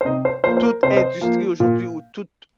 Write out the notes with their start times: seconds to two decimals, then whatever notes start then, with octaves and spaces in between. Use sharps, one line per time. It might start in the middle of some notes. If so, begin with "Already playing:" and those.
0.01 C5
0.05 C3 D#4 D#5
0.25 C5
0.44 F3 A#3 C5
0.57 C5
0.63 A#4
0.83 C3 C5
0.90 D#5
0.97 C5
1.21 F3 A#3
1.60 A#2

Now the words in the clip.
Toute industrie aujourd'hui ou tout